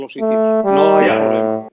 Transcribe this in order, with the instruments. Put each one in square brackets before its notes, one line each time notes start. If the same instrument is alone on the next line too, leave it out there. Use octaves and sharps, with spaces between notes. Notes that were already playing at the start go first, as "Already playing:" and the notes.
[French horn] A3
G3
A2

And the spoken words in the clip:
los sitios, no hay Ya. problema.